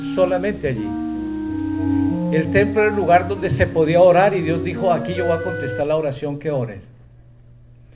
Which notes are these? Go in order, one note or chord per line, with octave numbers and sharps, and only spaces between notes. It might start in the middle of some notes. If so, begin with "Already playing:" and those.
Already playing: D#3 C#4
C#2
C#2
A#3 D#4
C#2
F#2
F#2
F3
F#2
F#2 C#4
F#2 D#4
D#4
F#2 F4
D#3
D#3 F#4
F#2
A#3 A#4
C#5
F#2
B4
G#2 B4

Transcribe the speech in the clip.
solamente allí. El templo era el lugar donde se podía orar y Dios dijo, aquí yo voy a contestar la oración que oren.